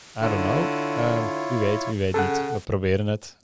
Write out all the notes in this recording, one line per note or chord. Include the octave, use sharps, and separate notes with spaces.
D3 E4 F4 C#5
C#3 A4 F#5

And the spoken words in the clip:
I don't know. Um, wie weet, wie weet niet. We proberen het.